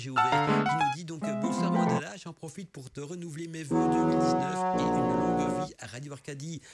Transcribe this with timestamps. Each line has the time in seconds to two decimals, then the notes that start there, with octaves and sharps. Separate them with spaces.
0.16 F#5 A5 E6 F6
0.32 D3 F5 A#5
0.47 D3 G#3 A3 B3
0.66 F#5 B5
0.81 G#5
1.21 G#3 E5
1.43 B3 C4 E4 F4
1.58 F3
1.73 A3 A#4 B4 G5
1.86 G#2 C3 A4 C6
3.71 E2 F#3
4.73 A#1